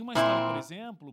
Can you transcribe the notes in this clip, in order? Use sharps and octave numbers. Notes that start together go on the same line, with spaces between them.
A#2 C4 E4